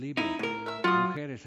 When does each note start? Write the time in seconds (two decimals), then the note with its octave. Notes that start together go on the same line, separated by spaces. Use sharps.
0.17 D#4 E4
0.39 A2 A#4
0.66 E5 E6
0.84 F#3 F4 D#6